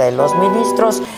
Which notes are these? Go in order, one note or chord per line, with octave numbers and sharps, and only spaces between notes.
B2 G3 B4
G#5
B5